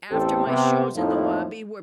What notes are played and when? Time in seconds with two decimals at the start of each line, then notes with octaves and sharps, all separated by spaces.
0.10 A1 E2 C4 G4 A4
0.47 C3 B3
0.96 F2 A2 F3 A#3 D#4 E4